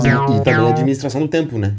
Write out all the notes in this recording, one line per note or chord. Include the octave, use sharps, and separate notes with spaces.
C#3
D#3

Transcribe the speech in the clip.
Exato. E também a administração do tempo, né?